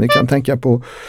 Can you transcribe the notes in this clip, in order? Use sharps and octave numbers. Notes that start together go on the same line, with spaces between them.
D5